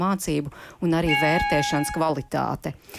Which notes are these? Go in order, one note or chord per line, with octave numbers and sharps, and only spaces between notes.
G#5 C#7 F7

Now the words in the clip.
mācību un arī vērtēšanas kvalitāte.